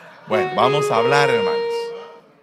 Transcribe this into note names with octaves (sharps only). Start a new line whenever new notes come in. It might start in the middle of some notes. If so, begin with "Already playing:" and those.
F#4
G#4
A#4